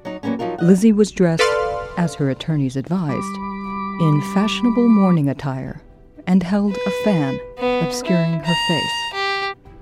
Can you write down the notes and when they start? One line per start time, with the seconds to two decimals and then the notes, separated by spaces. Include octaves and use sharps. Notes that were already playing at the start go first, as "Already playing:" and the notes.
0.05 F#3 D#4
0.23 F#3 G3 A#3 B3 C#4
0.39 F3 F#3 D#4 F4 A#4
0.58 D5 D#5 F#5
1.39 A4 B4 D5 F5 C6 F6
3.09 G3 B5 D6
6.71 B4
7.59 B3
8.05 E4
8.45 A#5
9.14 G4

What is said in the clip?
Lizzie was dressed, as her attorneys advised, in fashionable morning attire and held a fan obscuring her face.